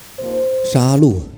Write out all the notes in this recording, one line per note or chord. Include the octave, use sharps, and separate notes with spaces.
C3 F3 A#3 D#4 C5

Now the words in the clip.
杀戮，